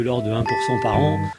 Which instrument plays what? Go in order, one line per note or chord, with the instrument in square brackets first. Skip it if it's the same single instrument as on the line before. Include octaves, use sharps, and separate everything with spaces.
[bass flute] E5
[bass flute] G4 [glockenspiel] A5 A6 B6
[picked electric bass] G2 D#3